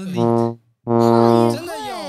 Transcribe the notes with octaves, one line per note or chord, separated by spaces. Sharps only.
A#2
A#2